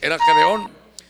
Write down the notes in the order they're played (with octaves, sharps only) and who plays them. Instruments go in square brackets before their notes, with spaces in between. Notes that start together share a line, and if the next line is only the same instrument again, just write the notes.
[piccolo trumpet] A#5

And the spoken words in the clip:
Era Gedeón.